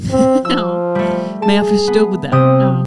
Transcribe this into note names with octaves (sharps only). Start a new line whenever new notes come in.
C4
F3 E6
G3 A3
G#4 A5
B3
C3 C4 G4 D#6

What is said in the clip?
ja. Men jag förstod det ja.